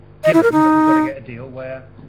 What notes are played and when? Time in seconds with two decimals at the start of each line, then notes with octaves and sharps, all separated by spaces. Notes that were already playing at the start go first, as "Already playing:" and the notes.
0.24 D#5
0.33 E4
0.43 A#4
0.52 D#4